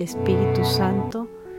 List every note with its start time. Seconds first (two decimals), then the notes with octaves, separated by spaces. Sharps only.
0.11 F#2 B2 A3 B3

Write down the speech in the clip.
Espíritu Santo,